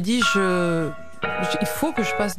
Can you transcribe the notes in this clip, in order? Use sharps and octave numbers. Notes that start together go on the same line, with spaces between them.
E5 C#6 F6
A#4 B4 D#5 F#5 G#5
A4 C#5 F#5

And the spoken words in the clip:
dit je il faut que je passe